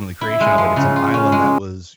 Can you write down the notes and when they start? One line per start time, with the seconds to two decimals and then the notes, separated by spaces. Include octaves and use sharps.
0.21 E4
0.40 G#3
0.58 F3
0.76 C#3
0.96 F4
1.14 C#4
1.32 G#3